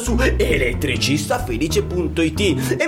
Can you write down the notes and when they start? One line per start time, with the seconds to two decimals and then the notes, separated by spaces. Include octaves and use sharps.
0.07 B1
0.48 E1
0.74 F2
0.95 G#2
1.39 F#1
1.70 D#2
2.36 F2
2.50 C3